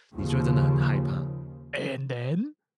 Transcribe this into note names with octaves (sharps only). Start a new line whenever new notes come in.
D#2 C#3 F3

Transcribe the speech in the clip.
你就会真的很害怕。And then